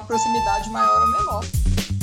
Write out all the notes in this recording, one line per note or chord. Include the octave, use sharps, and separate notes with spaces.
A5
D#6